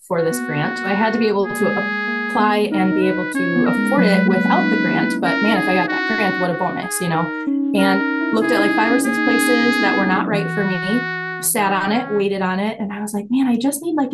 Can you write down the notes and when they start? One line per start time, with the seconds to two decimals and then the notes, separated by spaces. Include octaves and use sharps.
0.18 F#4
0.31 B3
0.38 A#3
0.60 A#3
0.81 A#3
1.13 B3
1.44 A#3 G#4
1.60 G#3
1.76 G#3
1.91 G#3
2.07 A#3
2.39 B3
2.71 D#4 A#4
2.92 D#4
3.02 B4
3.13 D#4
3.34 C#4 C#5
3.56 B3
3.66 A#4
3.77 G#3
3.98 F#3 B4
4.14 G#3
4.25 A#3
4.30 B3 B4
4.45 C#4
4.61 D#4
4.77 D#4
4.93 E4
5.09 D#4
5.25 C#4 A#4
5.37 E4
5.46 D#4
5.56 G#4
5.67 E4
5.88 D#4 F#4
6.51 F#4
6.83 G#4
7.14 D#4 A#4
7.47 C#4
7.78 C#4 A#4
7.99 D#4
8.20 E4
8.41 E4 G#4
8.58 D#4
8.69 E4
8.73 D#4
8.89 C#4
9.05 A#3 G#4
9.17 D#4
9.26 C#4
9.47 D#4
9.68 B3
9.79 E4
9.84 D#4
10.00 G#3
10.16 F#3
10.32 E3 F#4
11.59 D#4
11.91 C#4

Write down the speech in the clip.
for this grant. I had to be able to apply and be able to afford it without the grant. But man, if I got that grant, what a bonus, you know? And looked at like five or six places that were not right for me sat on it, waited on it, and I was like, man, I just need like